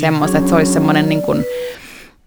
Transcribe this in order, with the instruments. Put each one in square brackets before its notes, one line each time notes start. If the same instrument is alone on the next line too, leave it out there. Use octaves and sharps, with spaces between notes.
[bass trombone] F#3 [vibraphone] C#4 D4 G#4
[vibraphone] D5
B4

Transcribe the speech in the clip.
semmoista, että se olisi semmoinen niin kuin, Eh,